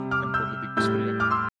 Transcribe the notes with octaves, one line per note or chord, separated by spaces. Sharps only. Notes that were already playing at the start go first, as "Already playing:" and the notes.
Already playing: C3 G3
D6 F6
E6 G6
A2 G3 E6 G6
D6 F6
C6 E6